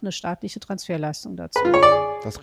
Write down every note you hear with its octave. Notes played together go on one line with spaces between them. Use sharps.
B4
F4
C#5
D5
G#4